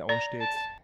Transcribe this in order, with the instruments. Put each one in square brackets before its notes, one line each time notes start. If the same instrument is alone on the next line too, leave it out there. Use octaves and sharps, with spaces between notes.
[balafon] D5 [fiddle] A#5
[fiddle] A5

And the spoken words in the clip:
ansteht,